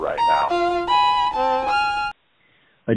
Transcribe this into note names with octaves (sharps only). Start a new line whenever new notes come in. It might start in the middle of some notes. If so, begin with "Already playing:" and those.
A#5
F4 F5
G#5 B5
C4 A5
G#5 F6